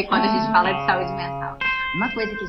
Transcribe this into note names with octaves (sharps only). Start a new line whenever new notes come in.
A3
C#3
C5